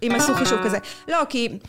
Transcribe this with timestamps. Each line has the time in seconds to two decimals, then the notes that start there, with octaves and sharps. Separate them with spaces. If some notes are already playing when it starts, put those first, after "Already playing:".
0.10 G3
0.19 D4
0.28 F#4
0.36 F3
0.45 F#3